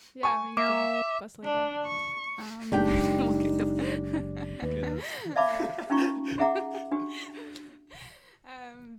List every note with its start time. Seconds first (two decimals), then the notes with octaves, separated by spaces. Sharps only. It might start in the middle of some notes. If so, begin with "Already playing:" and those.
0.23 G#5 C#6
0.57 A#3 E5 D6
1.44 D4
1.87 C#6
2.72 F#1 G#3 D4 D#4 G4 G5
4.62 D#2 B4
5.36 D5 E5 F5 A5 B5 D6
5.90 C#4 D#4 F4 G4 A#5 C#6
6.39 G#4 E5 F#5 A#5 D6
6.91 D4 F#4 G4